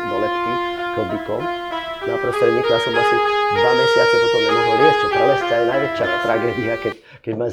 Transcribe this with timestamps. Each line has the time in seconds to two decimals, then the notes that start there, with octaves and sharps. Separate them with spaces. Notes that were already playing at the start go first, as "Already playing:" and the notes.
Already playing: F4
0.78 F4
1.09 E4
1.40 F4
1.71 E4
2.02 G4
2.33 G#4
2.64 A#4
2.94 G#4
3.25 G#4
3.56 A#4
4.49 G#4
4.79 G#4
5.10 G4
5.41 F4
5.72 E4
6.03 F4
6.34 G4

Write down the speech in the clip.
do lepky klbikom na prostredníku. Ja som asi dva mesiace potom nemohol liesť, čo pre lesca je najväčšia no, tragédia, keď, keď má